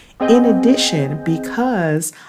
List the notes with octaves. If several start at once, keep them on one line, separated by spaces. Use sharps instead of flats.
B3 C4 G#4 D#5 G#5 G6